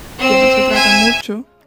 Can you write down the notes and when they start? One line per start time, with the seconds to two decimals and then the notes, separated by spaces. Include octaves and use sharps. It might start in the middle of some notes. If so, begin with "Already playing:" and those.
0.19 C4 E6
0.71 E5 G#5